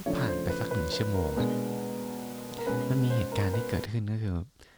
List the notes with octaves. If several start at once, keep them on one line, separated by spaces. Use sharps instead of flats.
C#3 F3 A3 D4 C#5
C5
B4
B4
B4
A#4
B2 G#3 B3 D4
A#4
B2 G#3 C#4 B4
C5
A#4
B4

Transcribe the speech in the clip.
ผ่านไปสักหนึ่งชั่วโมงอะ่ะมันมีเหตุการณ์ที่เกิดขึ้นก็คือ